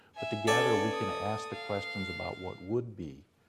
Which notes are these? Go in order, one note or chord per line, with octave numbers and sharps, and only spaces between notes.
E5 G#5
B3 C#4 A4 D5 G#5
D#6
F5